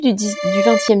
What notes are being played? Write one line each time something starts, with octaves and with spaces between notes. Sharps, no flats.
D5 C7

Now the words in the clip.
du, du XXe